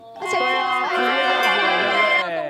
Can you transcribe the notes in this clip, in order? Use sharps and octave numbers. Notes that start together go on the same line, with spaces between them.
F#4 C6
F#4 C5 D5 F5
F#5
E4
C6